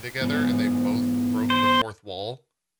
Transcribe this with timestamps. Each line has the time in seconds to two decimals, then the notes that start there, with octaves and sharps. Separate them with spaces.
0.21 G#2 E3 B3
1.50 C5